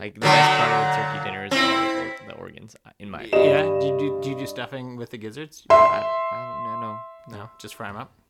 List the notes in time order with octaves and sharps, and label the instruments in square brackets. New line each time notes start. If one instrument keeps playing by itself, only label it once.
[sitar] A#2 D3 F#3
C4 E4
[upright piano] G2 G3 D#5 E7
[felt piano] E5 C6